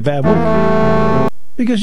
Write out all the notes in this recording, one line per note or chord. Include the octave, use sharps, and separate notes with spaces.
E2 A3
A#3
A3
G3
E1
C3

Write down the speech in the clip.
bad week. Because